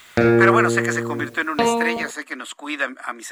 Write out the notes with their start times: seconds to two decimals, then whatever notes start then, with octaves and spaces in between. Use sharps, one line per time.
0.17 A#2
1.59 A#3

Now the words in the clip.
Pero bueno, sé que se convirtió en una estrella, sé que nos cuida a mis